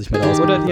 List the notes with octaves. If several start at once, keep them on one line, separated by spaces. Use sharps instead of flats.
G#4
D#3 G4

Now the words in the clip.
ich mir da ausgedacht Oder die